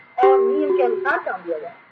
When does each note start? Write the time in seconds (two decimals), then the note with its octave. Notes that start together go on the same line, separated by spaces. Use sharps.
0.23 G4
0.70 F#4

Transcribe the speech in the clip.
और नियम के अनुसार काम दिया जाए।